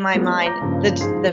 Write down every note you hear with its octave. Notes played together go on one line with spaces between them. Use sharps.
G3 A3 B3 C#4 F4
C#5 D#5
A#5 D6 G6 A#6
G2 A#2 C#3 F3
G#2 F3 G#4 C6 C7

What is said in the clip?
my mind the the